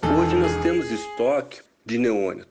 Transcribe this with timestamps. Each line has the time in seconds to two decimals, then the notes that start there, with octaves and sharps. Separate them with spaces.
0.03 E1 E2 D#3 A4
0.44 G#4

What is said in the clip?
Hoje nós temos estoque de neônio.